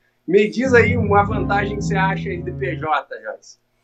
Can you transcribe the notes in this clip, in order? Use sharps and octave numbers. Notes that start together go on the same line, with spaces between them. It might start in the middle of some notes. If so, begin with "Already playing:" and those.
G1 F2 G#2 C3 E3 G3
C2 A#2 D3 A3 C4
E2
C#3